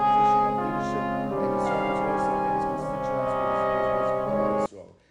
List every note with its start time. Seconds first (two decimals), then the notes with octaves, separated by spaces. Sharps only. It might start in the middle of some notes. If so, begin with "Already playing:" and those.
Already playing: C#3 G#3 C4 G#4
0.55 F4
1.29 C3 D#3 G3 C#4
1.66 F5
2.03 G#5
2.77 C3 G3 C#4
3.15 D#5
4.26 C3 D#3 G#3 C#5